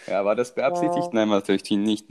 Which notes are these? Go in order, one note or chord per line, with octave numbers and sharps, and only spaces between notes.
F3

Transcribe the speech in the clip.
Ja, war das beabsichtigt? Nein, natürlich nicht.